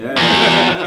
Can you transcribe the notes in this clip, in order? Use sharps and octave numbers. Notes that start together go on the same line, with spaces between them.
E2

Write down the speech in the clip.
Ja, ja.